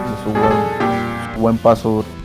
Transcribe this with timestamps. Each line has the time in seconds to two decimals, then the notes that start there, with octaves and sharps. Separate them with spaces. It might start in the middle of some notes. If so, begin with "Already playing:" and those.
Already playing: B2 G3
0.35 B2 G3 G#4
0.43 A4
0.51 G#4
0.80 A#2 G3 G4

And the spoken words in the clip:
su, buen, buen paso